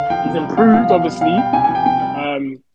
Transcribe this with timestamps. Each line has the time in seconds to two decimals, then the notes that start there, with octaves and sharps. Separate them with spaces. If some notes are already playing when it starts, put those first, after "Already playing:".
Already playing: D3 F5
0.10 F3 G5
0.26 C3
0.42 G3
0.57 C3 F5
0.74 F3 F5
0.89 B2 F5
1.06 G3
1.21 B2 F5
1.37 G3 G5
1.53 C3 G#5
1.64 G#5
1.69 F3
1.75 G5
1.86 C3 G5
2.01 G3